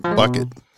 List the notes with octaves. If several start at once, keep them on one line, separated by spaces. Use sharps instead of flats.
F3
G#3
B2